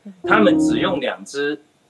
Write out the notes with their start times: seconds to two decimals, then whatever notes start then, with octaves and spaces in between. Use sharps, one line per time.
0.24 F4
0.31 C2 D#3 D#4
0.44 C#4
0.50 D#3 F3 D#4
0.69 C2 C#3 C#4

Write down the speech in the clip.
他们只用两支，